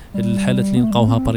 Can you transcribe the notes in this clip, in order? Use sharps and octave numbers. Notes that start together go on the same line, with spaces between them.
G3
B3
A3
G3
A3
C4
B3
C4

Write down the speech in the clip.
الحالات اللي نلقاوها par